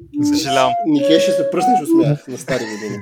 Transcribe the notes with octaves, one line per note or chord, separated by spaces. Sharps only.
D4
F5
C#5
F#5
E4
D3